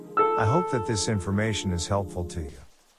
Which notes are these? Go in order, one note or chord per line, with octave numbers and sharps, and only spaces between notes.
A4 E6